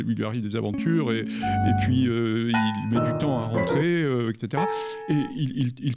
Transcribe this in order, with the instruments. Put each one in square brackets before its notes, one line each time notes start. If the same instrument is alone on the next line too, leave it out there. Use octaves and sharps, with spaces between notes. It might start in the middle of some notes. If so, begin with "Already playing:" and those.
[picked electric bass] A3 C#4
[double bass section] G1 [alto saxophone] F#5
[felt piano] G5 A5 B5 F#6 A#6 D#7
G1 A#2 D#3 D#5 E6
F2 C5 C#5 B5 B6
C#3 F3 A#4 B4
[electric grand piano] A4 G#5 A#5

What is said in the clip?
lui arrive des aventures et, puis euh, il met du temps à rentrer, euh, etc. Et il,